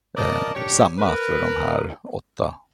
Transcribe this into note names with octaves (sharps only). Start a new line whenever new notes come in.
F3 A#4 D5 D#5 A5
D4 G4 C#5
A#4 B4